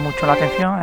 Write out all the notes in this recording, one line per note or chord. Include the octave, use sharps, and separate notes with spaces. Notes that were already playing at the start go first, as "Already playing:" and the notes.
Already playing: C5
D4 G4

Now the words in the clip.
mucho la atención